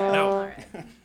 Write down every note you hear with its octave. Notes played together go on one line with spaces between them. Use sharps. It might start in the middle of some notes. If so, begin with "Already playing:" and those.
Already playing: G3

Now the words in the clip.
Okay, No. All right.